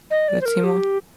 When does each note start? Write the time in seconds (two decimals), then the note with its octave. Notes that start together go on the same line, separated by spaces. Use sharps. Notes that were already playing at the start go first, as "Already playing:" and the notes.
0.11 D#5
0.28 D5
0.41 C5
0.45 A#4
0.64 G4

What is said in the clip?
recimo.